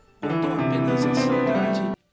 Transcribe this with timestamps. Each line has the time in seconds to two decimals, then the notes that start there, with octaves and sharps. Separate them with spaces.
0.23 D3
0.30 E3
0.43 D3
0.59 C3
0.74 E3
0.88 B3
1.02 D4
1.17 C4
1.32 B3
1.46 A3
1.55 G3
1.63 A3